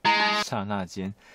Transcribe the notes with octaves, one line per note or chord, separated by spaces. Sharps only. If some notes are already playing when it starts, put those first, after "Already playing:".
G#3 E4
D#4